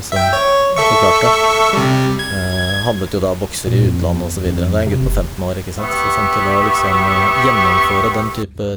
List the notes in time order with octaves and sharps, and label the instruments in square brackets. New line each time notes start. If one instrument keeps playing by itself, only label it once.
[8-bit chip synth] E5 G5
C#5
A4 E5 C#6
C3 G3
G#6
[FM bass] A#2
F2
E2
F2
C3
F1
[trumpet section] B3 G4 E5 C#6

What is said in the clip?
som forklarte. Eh, handlet jo da bokser i utlandet osv. Det er en gutt på 15 år, ikke sant. Så sånn til å liksom uh, gjennomføre den type